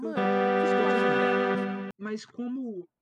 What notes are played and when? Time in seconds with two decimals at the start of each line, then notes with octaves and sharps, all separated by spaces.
0.17 G3 B3